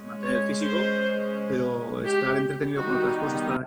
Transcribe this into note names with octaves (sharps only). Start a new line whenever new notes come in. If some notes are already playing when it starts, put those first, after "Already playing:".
Already playing: G#3 C#4
C#5
C5
G4
D#3 G3 B3 D#4 F#4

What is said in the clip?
mantener el físico, pero estar entretenido con otras cosas para